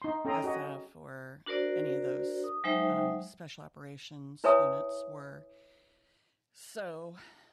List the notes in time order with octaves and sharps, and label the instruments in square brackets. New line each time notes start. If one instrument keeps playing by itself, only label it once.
[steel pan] D#4 C6
C#4 A4 G5 A#5 C6 D#6
F#4 G#4 D#5 F#5
[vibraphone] D4 F#4 A#4 C5 D5
D#6
F#3 G#3 D#4 C5 E5 G5
[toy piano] E4 B4 C#5 E5 G#5 D#6